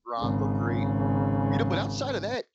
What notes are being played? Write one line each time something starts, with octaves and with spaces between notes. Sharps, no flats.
G#1 C#3